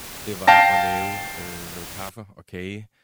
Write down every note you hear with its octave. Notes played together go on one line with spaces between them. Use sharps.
F5 G5 A5 A#6